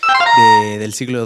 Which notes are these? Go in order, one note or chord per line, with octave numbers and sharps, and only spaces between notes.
E6
G5
C6
F5
A#5